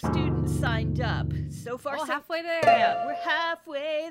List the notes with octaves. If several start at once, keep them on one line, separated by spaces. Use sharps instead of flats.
D#2 G#2 B2 D3 F3
D5 F5